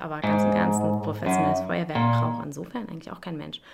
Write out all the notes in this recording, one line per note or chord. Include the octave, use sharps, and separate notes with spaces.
G#2
F#2
A#2